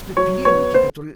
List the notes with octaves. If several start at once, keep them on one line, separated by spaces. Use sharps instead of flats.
F#3 C#5
B3 C#5
B3 C5